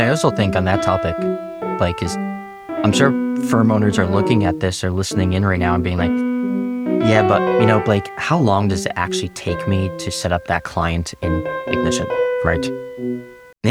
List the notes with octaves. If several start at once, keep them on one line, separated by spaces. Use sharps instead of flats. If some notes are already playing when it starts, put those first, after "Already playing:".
Already playing: E4
G3
E4
F#3
F#3 A4
G3 G4
E4
D#4
C4
F#3 B3
C3
A3
A3
G3
F#3
D#3
D#3 A3
B2
B3
G3
F#3 D#4
E4
F#4
F#3 C5
B4
A4
G4
G3
F#3
E3 C5
D#3 C5
C5
B2 C5
B4
C3
B2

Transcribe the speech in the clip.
I also think on that topic, like, is I'm sure firm owners are looking at this or listening in right now and being like, yeah, but you know, Blake, how long does it actually take me to set up that client in Ignition? Right. The